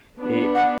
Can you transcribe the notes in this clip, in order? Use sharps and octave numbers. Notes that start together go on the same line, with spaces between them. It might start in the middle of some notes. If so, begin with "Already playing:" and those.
B3 D4
F#5